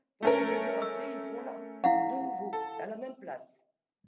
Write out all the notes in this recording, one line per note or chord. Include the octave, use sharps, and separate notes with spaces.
A3 C#4 A#4
E6
E4 F5 F#5
A4